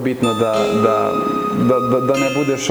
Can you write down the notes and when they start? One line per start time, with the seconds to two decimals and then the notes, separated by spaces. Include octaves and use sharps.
0.23 A5 D#6
0.54 G#3 C4
2.15 F4 C5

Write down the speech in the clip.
bitno da, da, da, da, da ne budeš